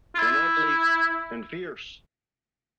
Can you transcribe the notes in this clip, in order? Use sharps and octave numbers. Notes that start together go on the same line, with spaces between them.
F4
E4